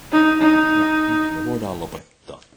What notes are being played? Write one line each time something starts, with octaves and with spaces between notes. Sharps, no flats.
D#4
D#4